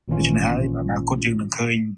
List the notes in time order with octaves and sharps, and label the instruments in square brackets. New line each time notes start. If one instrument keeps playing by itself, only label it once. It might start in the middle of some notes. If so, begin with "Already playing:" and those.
[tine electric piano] A1 A#2 D#3 E3 C#4 F4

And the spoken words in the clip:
ដូច្នេះហើយអនាគតយើងនឹងឃើញ